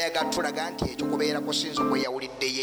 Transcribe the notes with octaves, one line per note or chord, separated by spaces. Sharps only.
D3 A3 C4 A#5
D3 A3 C4
D3 A3 C4 D6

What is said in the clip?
agatulaga nti ekyo kubeera kusinza okweyawuliddeyo